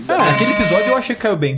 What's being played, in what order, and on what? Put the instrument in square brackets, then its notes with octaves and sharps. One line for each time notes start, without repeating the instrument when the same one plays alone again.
[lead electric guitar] D#5 C6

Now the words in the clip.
É. Naquele episódio eu achei que caiu bem.